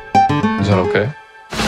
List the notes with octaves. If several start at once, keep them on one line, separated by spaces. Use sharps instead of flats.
G5
D3
A3
G2
F#3
G#4